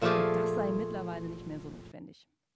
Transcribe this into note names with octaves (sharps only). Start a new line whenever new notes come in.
A#2 F3 A3 F4 G4 G#4